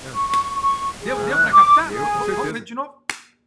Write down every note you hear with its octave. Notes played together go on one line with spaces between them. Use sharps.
C#6
C#6
G#4
F#6
D6
G#4